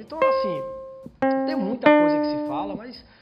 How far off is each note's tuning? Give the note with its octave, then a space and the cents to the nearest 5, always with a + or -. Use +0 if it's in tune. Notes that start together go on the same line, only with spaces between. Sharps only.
C5 +25
C4 +35
D4 +25